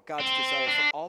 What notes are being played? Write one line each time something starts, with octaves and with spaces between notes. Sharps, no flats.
C4
D4